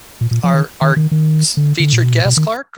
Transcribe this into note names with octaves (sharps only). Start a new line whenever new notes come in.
A#2
A#2
F3
D#3
D#3
D#3
D#3
D3
D3
A#2
B2
A#2
B2
D#3